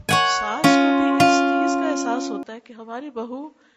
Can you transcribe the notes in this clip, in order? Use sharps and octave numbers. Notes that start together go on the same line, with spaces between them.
C#5 F#5 G#5
C#4 F4
F4